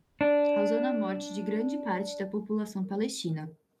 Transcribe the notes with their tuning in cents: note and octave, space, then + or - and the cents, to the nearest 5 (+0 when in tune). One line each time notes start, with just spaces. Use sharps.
D4 -10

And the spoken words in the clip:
causando a morte de grande parte da população palestina.